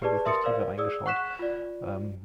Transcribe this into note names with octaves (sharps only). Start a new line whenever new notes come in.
G4 G#4 B4 D5 A5
A#4 E5 C6 D#6 A6 C#7
A#4 C5 D5 F5
G#4 D5 D#6 E6
F#5 C#6 F#6 B6 E7
F4 D5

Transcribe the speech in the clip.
habe jetzt nicht tiefer reingeschaut. ähm,